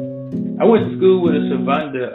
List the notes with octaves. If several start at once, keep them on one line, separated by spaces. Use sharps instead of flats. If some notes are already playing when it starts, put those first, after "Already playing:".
Already playing: C3 C#5
F3 G#3 B3
B2
F#3 B3